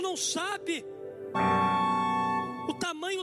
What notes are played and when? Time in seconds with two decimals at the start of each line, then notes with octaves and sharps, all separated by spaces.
1.35 F#2 B2 G3 A5 C#6